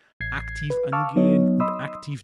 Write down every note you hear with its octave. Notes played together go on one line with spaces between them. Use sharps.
A1 G#6 C7
B4
F5 A5 C#6 D6 E6 F6
F#3 B3 D#4 C#5 D#5
D#5 B5 C6 D#6 E6